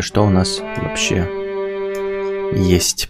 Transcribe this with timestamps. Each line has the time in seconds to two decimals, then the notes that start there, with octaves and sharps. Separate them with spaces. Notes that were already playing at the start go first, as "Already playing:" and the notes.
0.12 G3
0.60 A3
1.05 G3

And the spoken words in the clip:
что у нас вообще есть